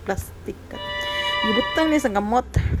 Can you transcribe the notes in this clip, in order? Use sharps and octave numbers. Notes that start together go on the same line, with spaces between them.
D5 B5